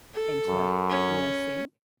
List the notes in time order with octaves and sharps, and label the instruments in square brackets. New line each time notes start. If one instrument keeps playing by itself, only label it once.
[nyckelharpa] A4
[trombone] F#2
[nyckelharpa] C#4